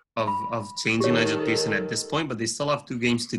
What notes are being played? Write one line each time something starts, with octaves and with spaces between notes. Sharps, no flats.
B5
D#3 G4 A4 C#5